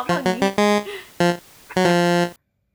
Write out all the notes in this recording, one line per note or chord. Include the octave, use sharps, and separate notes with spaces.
F3
F#3
G3
G#3
F3
F#3
F3